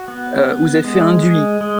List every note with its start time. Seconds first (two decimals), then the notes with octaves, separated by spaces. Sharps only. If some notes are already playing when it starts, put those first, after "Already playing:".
Already playing: F#4
0.08 B3
0.46 B3
0.84 G#3
1.23 G#3
1.61 G#3